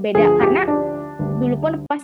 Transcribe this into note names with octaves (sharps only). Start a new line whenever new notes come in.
D2 D3 F3 G#4
G4
D4
D2 D3 G3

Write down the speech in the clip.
beda karena dulu pun pas